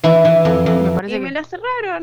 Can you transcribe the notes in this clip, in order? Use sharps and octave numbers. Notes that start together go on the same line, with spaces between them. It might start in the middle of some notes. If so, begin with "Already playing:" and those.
E3 E4
E3
F2
F2